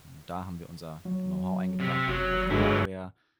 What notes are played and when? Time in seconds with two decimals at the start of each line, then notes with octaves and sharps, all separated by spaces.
1.05 F#3
1.80 C3
2.08 F#1 F#3
2.50 G1 F#3 G#3 E4